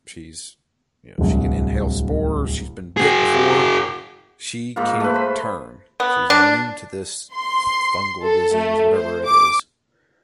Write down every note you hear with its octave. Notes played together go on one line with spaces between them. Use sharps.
D1 C2
F#4 G#4
G#2 A#3 F4
A3 B4
C5 B5
B3
D4
C6
A4
A3
C5
D6